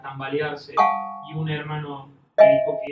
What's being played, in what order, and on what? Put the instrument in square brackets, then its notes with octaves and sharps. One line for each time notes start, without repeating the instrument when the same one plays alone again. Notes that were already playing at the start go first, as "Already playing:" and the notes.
[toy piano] F5 F#5 G#5 A5 C#6 D#6
D#5 E5 G#5